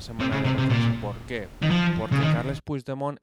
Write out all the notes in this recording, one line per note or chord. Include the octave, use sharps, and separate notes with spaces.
C3
C#3
C3
C3
A#2
D#3
F3
C#3
D#3